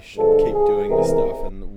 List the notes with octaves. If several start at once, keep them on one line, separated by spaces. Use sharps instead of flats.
G2 D3 F3 G#3 A4
G#4
E2 C3 E3 G#3 A#4